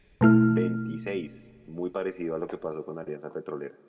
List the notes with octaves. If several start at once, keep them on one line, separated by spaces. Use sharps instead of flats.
B2 A3 E4 F6